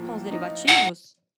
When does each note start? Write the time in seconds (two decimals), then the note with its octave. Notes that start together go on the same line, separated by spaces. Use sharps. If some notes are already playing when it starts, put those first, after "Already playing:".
Already playing: A2 F3 A#3
0.31 D#4
0.68 A2 F#5